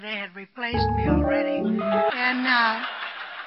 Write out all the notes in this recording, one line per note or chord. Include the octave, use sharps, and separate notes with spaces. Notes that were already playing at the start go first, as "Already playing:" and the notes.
D2 G#2 A#3 A4 G#5
D2 F3 D4 D#4 D5
D4 E4 C#5 D#5 G5
F#3 A3 G4
G3 E5 D#6
G#4 A4 E5 G#5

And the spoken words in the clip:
They had replaced me already. And, uh,